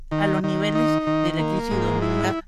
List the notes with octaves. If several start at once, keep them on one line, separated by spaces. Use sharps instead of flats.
D#3
D#3
D#4
D#3
A#3
G#2
E4